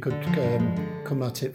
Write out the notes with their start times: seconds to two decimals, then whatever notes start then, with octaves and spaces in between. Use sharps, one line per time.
0.10 D3
0.26 F3
0.43 G2
0.60 G#3
0.76 D3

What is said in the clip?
could um, come at it